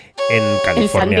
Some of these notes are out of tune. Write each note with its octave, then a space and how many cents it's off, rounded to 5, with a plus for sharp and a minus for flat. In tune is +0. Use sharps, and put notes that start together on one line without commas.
G4 +15 C#5 +0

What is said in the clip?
en En San California.